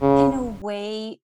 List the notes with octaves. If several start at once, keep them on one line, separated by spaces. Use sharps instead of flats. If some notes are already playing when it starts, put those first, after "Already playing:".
Already playing: C#3